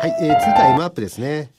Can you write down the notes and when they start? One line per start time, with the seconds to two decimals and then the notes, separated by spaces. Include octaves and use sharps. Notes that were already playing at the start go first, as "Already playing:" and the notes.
Already playing: E5
0.29 F5
0.43 G5
0.55 A5